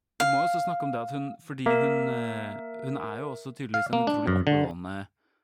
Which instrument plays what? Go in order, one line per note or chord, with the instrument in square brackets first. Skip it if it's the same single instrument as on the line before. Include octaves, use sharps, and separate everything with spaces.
[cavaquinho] F5
[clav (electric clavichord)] A#3 [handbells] A#4 E5
[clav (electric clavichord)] F5
A#3
D4
F#2
D3